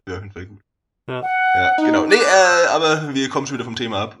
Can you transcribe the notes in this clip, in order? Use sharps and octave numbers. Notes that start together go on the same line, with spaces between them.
F#5
D#4
D6 F#6
E6